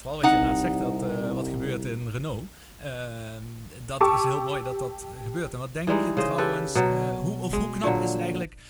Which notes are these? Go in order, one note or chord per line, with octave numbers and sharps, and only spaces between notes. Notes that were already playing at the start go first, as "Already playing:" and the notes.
C2 D#4 F#5
G4 A5 C#6 D6 E6
E3 G3 G#3 D#4
C#3 C5 D#5
G4 A4 B4
B2 F#3
G#3
A#2 D3 F#3